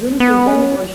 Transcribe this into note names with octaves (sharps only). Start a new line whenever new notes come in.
B3
C#4